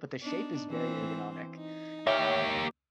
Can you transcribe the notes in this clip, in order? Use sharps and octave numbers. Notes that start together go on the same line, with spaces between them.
B3 D4 D#4
E3 C4 C5
D#4
A#3 G4 C#5 E5